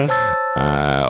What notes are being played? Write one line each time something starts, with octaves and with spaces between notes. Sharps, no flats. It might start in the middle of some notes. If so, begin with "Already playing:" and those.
C5 C#5 A5 E6 A6